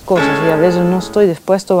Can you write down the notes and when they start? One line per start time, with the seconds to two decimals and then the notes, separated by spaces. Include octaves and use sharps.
0.16 A2 G#3 C#4 A4
0.58 A4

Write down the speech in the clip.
cosas y a veces no estoy dispuesto